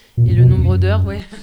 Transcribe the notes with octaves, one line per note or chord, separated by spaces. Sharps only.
A#2
F#2
B2
F2
F#2